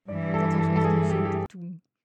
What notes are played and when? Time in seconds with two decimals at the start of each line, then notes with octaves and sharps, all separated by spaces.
0.08 G2 E3 G3 D5
0.34 A4
0.59 A4
0.76 A4
0.85 G#4
1.10 G4
1.25 G4